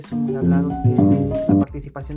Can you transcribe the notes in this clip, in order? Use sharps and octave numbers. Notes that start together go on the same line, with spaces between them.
A#3
G4
F2
C#4
F#5
B2
G2
C#3
D#5
G2